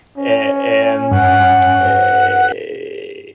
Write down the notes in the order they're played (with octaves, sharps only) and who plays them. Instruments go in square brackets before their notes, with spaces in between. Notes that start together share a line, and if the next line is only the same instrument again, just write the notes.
[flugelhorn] C#4
[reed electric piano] G2 [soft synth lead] F#5